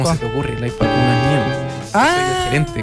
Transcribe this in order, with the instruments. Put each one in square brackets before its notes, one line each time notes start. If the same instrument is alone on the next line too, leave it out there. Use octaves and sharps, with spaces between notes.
[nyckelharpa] A4
[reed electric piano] C#2 A2 D4 [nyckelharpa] E4 G#4 [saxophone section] G4 C#5 [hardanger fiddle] G5
[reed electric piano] C3